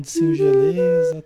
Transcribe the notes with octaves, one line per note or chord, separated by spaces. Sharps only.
E4
G4
B4